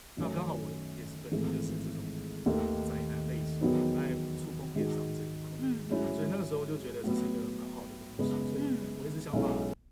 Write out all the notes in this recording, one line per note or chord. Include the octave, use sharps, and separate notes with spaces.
F#2 D#3 F#3 A3 C#4
G#1 G#2 E3 A3
D#2 D#3 A3 D#4
E2 D#3 F#3 B3 D#4
G#2 D#3 G#3 D#4 F#4
G#2 F#3 C#4 E4
A2 F#3 B3
F#2 C#3 G#3 B3
B1 B2 G#3 C#4 E4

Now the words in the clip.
那刚好我也是本身就是这种宅男类型的，很爱触碰电商这一块，嗯嗯，所以那个时候就觉得这是一个蛮好的东西，所以嗯。我一直想把